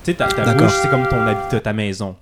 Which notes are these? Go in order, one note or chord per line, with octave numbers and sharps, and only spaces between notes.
G4 F5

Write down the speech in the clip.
Tu sais, ta, bouche, c'est comme ton habitat, ta maison.